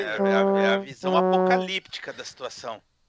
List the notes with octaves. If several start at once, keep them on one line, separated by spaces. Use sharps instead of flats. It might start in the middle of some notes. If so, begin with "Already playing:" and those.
G3
F#3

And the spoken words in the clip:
hein, é, a, é, a, visão apocalíptica da situação.